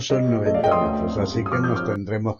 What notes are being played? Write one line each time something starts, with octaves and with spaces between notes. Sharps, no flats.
G3 D#5
A#2
A3 D#5
D5 F5
A3 D#5 G5
C6 D#6
D2
C4
G2
G2
D#6
F3 D6 F6
D#6 G6
C4
D6 F6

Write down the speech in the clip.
son 90 metros. Así que nos tendremos